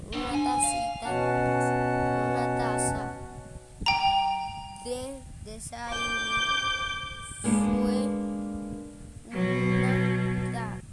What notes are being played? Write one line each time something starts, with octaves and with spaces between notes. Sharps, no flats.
D4 C5
G#5
F5
B2 C#4 F#5 A5
G5 A#5
D6 G6
G#3 A#3 B3 D4
B2 F#3